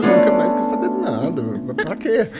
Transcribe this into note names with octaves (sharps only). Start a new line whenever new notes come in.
A3 B3 C#4 D4 F4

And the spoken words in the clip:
não... nunca mais quer saber de nada. pra quê?